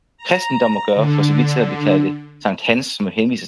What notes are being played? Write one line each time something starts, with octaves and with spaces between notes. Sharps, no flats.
A#5
D3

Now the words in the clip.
kristendom at gøre, for så vidt til at vi kalder det Sankt Hans, som henviser